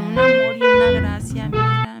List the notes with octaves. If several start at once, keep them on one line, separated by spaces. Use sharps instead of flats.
C3 C5
B4
G#2
F2
A2
G#2
A2
C3
D3
B2 A4